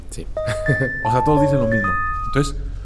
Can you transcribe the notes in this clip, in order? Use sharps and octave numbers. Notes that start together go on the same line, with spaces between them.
D#5
A6
A5
C#5
A6
D#6